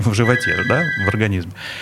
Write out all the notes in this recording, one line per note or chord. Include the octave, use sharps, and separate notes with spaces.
G6 G#6 B6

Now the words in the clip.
в животе, да, в организме.